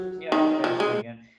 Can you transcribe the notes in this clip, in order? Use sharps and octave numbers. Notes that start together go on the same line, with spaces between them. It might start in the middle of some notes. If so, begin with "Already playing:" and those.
Already playing: F#3
D#3
F3
G#3